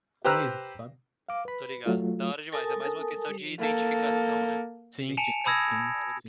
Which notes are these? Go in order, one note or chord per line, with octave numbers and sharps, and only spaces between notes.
G4 B4 C5 A#5 E6 F#6
F5 D6
B4 B5
F#3 A3 F4
A4 A#4 G#5 A5 D#6
A#3 A4
G#5 A5 C#7 D7 E7 F7
A5 B5 D#6 E6 G#6 A#6